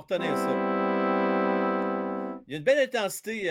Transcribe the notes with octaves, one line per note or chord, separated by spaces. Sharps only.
G3 B3 C4 E4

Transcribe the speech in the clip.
retenir ça. Il y a une belle intensité,